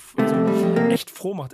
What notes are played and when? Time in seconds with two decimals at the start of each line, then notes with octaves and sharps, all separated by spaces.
0.18 C3 A3
0.34 F2
0.47 G3
0.63 F2
0.76 C3 A#3